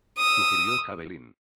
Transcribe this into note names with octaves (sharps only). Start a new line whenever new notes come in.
D#6 E6